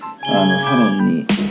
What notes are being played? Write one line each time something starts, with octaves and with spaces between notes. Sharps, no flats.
C#3 G#5 G#6 G7
D6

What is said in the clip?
あのサロンに